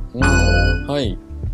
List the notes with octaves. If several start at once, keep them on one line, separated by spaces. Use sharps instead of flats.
G1 F2 F#6 D#7